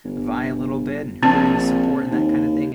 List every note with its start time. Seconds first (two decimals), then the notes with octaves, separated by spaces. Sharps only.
0.05 G1
1.23 A#1 C4 A5
2.11 D#2